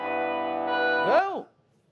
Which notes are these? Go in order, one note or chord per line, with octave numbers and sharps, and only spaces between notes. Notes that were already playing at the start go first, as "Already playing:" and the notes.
Already playing: G2 E3 B3 B4
B4